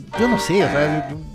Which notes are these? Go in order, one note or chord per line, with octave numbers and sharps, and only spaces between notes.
D4 G4 A#4 C#5
G2 E4 F5 G5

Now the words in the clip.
yo no sé, o sea, yo- yo-